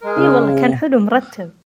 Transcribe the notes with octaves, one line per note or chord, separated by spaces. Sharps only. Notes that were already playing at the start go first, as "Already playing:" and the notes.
G#3 G#4 A#4